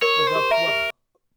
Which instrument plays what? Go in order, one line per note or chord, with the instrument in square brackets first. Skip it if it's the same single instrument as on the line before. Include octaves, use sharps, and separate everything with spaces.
[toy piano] A#4 [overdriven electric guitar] C#5
[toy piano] A#4
[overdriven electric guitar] C5
[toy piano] G4
[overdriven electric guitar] A#4 [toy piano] E5
[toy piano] G4